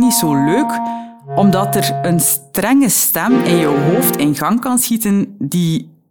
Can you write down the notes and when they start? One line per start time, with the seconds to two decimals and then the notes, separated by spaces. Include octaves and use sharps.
0.01 A#3
1.23 C#3
3.28 D#3 F3 A#3 G4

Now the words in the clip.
niet zo leuk, omdat er een strenge stem in jouw hoofd in gang kan schieten die